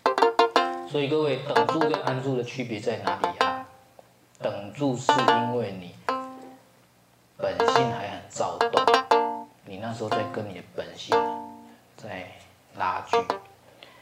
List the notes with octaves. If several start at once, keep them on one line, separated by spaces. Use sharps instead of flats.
G4 C5
G4
F4 A#4
F4 A#4
C4 F4
A#3 D4
C4
A#3
G3
G3
F3
F3
C4
D4
C4
A#3 D4
C4
A#3
C4
A#3
A#3
C4
A#3
C4
A#3 D4
C4 F4
A#3 D4
A#3
G3